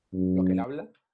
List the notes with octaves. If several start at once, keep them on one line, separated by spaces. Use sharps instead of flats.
F#2